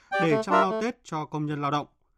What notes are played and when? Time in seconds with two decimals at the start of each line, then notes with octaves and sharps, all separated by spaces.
0.12 G4 D5 G5
0.31 A3
0.50 D4 F4 A#4 E5
0.70 A3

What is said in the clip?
để chăm lo Tết cho công nhân lao động.